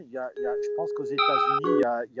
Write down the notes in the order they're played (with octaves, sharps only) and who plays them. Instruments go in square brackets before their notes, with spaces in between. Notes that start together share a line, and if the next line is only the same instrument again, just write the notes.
[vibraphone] G#4
[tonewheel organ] G5 D#6 E6
[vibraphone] D4 G#4 B4 [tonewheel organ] F#4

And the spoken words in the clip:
Il y a, il y a- je pense qu'aux États-Unis, il y a, il y